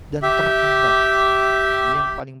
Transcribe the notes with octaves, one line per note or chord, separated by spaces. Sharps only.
G4 E5